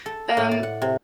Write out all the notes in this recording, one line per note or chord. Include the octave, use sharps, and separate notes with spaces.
A4
A2
D5
F#5
C3